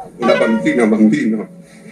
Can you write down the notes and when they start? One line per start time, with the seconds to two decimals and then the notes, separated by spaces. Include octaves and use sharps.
0.22 F#4
0.28 C#5
0.34 B4
0.40 A#4